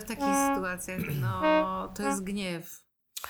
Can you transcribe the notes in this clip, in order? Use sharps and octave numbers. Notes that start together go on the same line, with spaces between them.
C#4
D#4
C#4